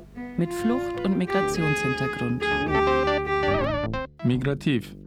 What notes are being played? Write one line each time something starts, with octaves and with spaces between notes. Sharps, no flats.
B3
F4
G4
G#4
G#4
G4
G4